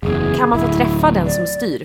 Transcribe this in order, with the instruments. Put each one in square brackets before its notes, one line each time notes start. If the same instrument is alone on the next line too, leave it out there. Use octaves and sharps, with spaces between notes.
[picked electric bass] F#1 E2 [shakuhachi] G#4
[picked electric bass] D1 G#1 [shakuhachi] E4
[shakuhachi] D5